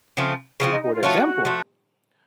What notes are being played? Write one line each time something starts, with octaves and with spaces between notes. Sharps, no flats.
C#3 F3 A3 C4
C#3 F3 A3 C4 F4
D#4
D#4
F4
F3 A3 C#4 F4 F#4
F3 A3